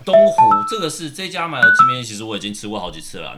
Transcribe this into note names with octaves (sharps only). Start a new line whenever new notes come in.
E5
A5
E6
F#6
E6